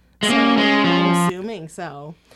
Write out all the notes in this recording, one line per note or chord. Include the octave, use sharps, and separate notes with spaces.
G#3
A#3 C#4
G#3
F3